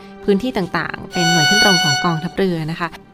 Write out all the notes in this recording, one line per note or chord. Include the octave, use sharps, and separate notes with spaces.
F#5 F#6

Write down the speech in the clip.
พื้นที่ต่างๆ เป็นหน่วยขึ้นตรงของกองทัพเรือนะคะ